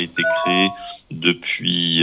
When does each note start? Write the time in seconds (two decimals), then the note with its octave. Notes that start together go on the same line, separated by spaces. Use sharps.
0.16 F#6
0.23 E5
0.30 B5
0.37 C#6
0.44 F5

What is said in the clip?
été créé depuis